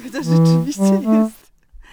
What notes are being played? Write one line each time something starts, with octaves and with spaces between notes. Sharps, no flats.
E3
G3
A3